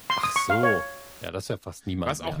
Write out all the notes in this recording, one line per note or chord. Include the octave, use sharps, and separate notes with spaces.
C6
D#6
C#6
F5
C#5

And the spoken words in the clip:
Ach so. Ja, das ist ja fast niemand Was auch mehr.